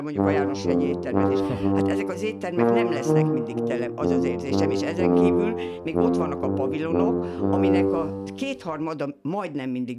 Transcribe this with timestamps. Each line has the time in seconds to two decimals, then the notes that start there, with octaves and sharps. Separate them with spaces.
0.16 G2
0.64 F2
1.12 G2
1.61 G2
2.57 A#2
3.05 D#3
3.53 A#2
4.02 F2
4.50 G2
4.98 F2
5.94 F2
6.43 G2
6.91 F2
7.40 G2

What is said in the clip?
mondjuk a János egy éttermet is. Hát ezek az éttermek nem lesznek mindig tele, az az érzésem, és ezen kívül még ott vannak a pavilonok, aminek a kétharmada majdnem mindig